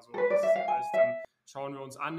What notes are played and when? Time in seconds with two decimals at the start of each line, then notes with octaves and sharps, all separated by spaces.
0.14 A4
0.18 B4
0.30 D5
0.43 E5
0.56 F5
0.68 G#5
0.94 E5